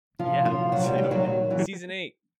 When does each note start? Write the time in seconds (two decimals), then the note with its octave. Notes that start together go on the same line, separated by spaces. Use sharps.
0.19 C3 F3 F4
0.46 F3 F#3 F4
0.72 C3 F#3 F#4
0.85 G3 G4
0.98 D#3 G3 G4
1.11 F#3 F#4
1.25 A#2
1.50 E3 F#3